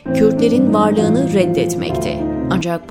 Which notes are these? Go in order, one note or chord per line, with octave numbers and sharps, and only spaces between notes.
A1 C4
D4
G2
D#4
A1 F4
F3 F4
D2 F4
D#4
C3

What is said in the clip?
Kürtlerin varlığını reddetmekti. Ancak